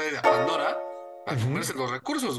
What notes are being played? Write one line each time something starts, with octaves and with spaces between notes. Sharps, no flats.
F4 A4 C#5 D#5